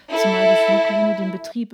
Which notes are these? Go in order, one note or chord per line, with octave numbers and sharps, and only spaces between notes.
E4 A4